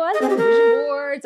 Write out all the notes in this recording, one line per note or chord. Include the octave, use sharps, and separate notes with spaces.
D#5
C4
G4
A#4